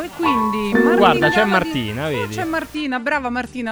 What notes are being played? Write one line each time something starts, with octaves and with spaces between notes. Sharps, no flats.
A5 B5 C#6
A#3 B3 F#4 A6
A5 A6